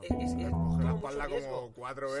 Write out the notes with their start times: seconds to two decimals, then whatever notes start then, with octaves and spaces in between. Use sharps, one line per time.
0.10 E2 B3
0.52 E2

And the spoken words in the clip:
Es- es- Le coge la espalda como cuatro Sí.